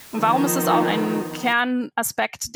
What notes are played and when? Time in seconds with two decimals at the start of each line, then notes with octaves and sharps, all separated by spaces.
0.16 D#3 F3 B3 D#4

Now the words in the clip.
und warum ist es auch ein Kernaspekt